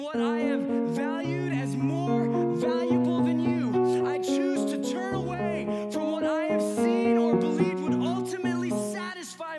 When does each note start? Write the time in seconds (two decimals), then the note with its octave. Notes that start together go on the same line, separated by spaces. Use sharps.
0.14 A#3
0.41 C#4
0.69 A#3
0.96 C#4
1.24 C#3
1.51 C#3
1.80 C#3
2.07 A#3
2.34 F4
2.62 B3
2.90 B2
3.18 B2
3.45 B2
3.73 F#4
4.00 F#4
4.28 C#4
4.56 G#3
4.84 B3
5.11 C#2
5.39 G#3
5.67 G#3
5.94 D#4
6.21 D#4
6.49 G#3
6.77 A#3
7.05 A#3
7.33 F#3
7.59 F#3
7.87 B2
8.16 F#4
8.43 B2
8.71 G#3